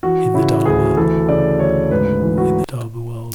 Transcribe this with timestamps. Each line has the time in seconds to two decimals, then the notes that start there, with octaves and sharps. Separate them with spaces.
0.03 E3 F#4
0.34 C#3 E4
0.65 D2 G#4
0.97 E3 A4
1.29 C#3 D5
1.59 D2 C#5
1.91 G#2 B4
2.22 E3
2.38 F#4